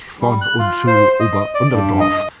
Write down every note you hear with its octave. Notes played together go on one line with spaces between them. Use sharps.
G3
F#6
F4
C5
D#5
D5
G2
D#5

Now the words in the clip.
von und zu Ober-Unterdorf.